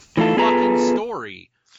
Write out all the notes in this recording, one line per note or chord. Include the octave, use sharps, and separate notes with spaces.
E3 A3 D#4 F4 A4
B3 F4 G#4 A4 B4 A#5